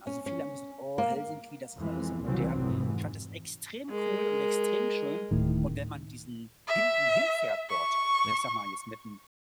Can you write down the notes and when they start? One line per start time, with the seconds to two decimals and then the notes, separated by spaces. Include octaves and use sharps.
0.07 C#4
0.26 C#4
0.98 A#3
1.77 F2 E3 G#3
2.25 C2 C#3 E3 F#3 G3 C4
2.57 F1 G#2 E3
3.90 G#3 A#4
5.31 D1 A2 D#3
6.67 E5
7.70 C#6